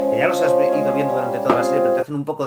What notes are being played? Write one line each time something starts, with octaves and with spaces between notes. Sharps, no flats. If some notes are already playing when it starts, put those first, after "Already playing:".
Already playing: F3 G#3 C#4
F3
G#3 C#4
G3
C4 F4 G#4